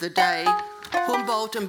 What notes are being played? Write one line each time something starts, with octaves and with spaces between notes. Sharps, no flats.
F#5 G5 C6
G#4
F4 F#5
G4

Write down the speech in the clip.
the day, Humboldt and